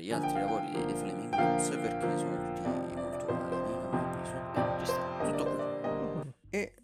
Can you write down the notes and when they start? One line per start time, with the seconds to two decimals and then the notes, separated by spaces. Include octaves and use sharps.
0.10 D3 F3 A#3 G#5
0.23 G5
0.35 F5
0.48 G5
0.74 D3 F3 A#3
1.33 G5
1.38 D3 F3 A#3 F5
2.01 D3 F3 A#3
2.65 F2 C3 F3 C4 D5
2.97 D5
3.13 D5
3.28 F2 C3 F3 C4 C5
3.52 C5
3.92 F2 C3 F3 C4
4.56 F2 C3 F3 C4 D5
4.89 C5
5.20 D3 G3 A#3 D#5
5.33 D5
5.46 C5
5.59 D5
5.84 D3 G3 A#3 D#5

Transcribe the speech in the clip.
gli altri lavori dei The Flaming Lips perché sono tutti molto validi, a mio avviso. Eh, ci sta. Tutto qui. E